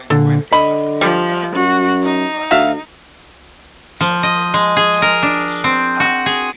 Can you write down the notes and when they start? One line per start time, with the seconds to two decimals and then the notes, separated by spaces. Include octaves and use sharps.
0.10 A#2 D3 A4
0.53 D3 D#5 B5
1.01 F3 G3
1.55 F#2 F#4
2.03 D#4
2.51 D2 F#4 E5 F5
4.01 F3
4.23 D#5
4.54 G#3
4.76 G#4
5.02 A#4
5.23 D4
5.64 C4
6.00 F#4
6.26 G#4